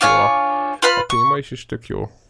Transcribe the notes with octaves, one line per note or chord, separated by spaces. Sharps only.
D4 F4 C#5 G#5
F4 B4 B5 F6
C#6